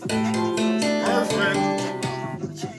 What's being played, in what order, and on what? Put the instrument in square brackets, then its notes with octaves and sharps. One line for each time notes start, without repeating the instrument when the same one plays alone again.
[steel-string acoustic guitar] A2 [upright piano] A3
[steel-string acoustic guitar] F3
A3
D4
[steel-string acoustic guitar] F2 [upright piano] G3
[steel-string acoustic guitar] D3 [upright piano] A3
[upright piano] G3 [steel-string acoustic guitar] D4
[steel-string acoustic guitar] C3
C3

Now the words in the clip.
Fucking neck gon' froze. Perfect. Gotta check.